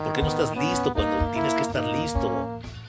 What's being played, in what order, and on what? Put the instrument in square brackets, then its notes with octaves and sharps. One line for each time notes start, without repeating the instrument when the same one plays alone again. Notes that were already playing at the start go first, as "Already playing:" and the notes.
Already playing: [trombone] D#3
[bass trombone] B3
[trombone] B3 [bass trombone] C#4
[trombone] A#3 [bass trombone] D#4
[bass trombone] E4
[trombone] A#3 [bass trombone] D#4
[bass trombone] C#4